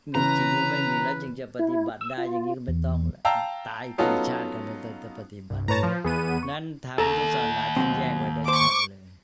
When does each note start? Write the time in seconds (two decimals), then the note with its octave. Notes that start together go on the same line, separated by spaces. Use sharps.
0.15 C#3 E3 C#4 B4 A#5
1.59 E4
2.01 E6
2.18 F4
2.68 E2
3.25 F5 G5 A5 A#5 E6
3.98 F#3 B3 C#4 D#4 F4 A4
5.50 C2 G2
5.68 A2 B4 C#5 A5 A#5
5.83 F3
6.05 E2 E3 B3 G#4 D#7
6.43 C#6
6.98 D#2 A4 A#5
7.76 B2 F#3 C4
8.48 C5 C#6 D6